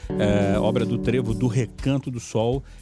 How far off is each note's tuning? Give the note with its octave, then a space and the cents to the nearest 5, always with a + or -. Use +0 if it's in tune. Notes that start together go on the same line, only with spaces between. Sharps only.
D3 +0 F#3 +25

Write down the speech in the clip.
é, obra do Trevo do Recanto do Sol